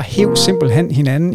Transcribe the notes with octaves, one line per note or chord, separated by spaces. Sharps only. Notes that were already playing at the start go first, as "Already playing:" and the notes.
C3 F3 A#3 A#4